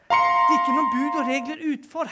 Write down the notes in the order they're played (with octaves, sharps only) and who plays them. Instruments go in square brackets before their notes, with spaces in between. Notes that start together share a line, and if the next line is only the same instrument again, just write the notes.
[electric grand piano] F5 A#5 C6 C#7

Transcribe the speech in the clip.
Det er ikke noen bud og regler utfor.